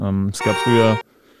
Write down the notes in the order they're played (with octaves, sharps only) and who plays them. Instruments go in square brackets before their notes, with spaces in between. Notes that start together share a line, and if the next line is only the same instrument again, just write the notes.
[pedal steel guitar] F#4 G4 [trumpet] A#4 [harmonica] A#5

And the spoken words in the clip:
Ähm, es gab früher,